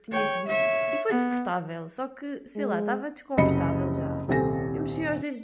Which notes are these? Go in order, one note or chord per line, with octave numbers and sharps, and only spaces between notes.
C#5 G5
C#5 E5
B3
G#3
F#1 C2 F#3 D#5 B5 C#7
D#1 C2 C4 A4 G#5 A#6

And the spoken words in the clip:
tinha que vir. E foi suportável, só que, sei lá, estava desconfortável já. Eu mexi aos dedos